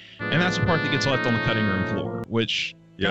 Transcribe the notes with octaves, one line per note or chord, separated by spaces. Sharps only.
A2 F3 G#3 B3 D4
D4
A#2 F3 A3 C#4 D#4
A2 F3 A#3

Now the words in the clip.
and that's the part that gets left on the cutting room floor which kind Yeah.